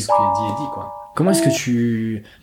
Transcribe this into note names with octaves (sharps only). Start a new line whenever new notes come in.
D5 G#5 A#5 B5 D6
E4 E5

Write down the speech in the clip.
ce qui est dit est dit, quoi. Comment est-ce que tu...